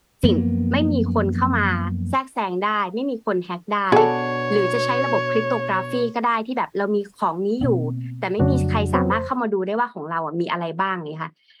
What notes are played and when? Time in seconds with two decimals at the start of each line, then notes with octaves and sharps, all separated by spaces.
0.23 F#2 F3 A#3 B3
3.92 B2 D4 F#4 G#4 A4 C#5
7.61 B2 A#3 C4
8.39 F2 C#3 F#3 A3 D4 F#4
8.94 F#3 B3 C4
9.12 C5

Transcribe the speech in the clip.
สิ่งไม่มีคนเข้ามาแทรกแซงได้ ไม่มีคนแฮ็กได้หรือจะใช้ระบบคริปโตกราฟีก็ได้ที่แบบเรามีของนี้อยู่แต่ไม่มีใครสามารถเข้ามาดูได้ว่าของเราอะมีอะไรบ้างเนี่ยค่ะ